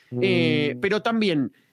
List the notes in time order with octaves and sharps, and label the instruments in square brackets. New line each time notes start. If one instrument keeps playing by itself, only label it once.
[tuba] B2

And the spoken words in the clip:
Eh, pero también